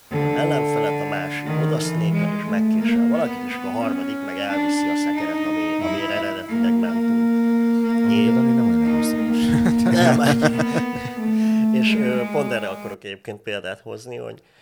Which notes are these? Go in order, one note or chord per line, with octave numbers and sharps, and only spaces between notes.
D3
D#3
E3
G#3
A3
A#3
B3
B3
C#4
D4
D#4
E4
A#3
A#3
A#3
D#4
A#3
B3
A3
G#3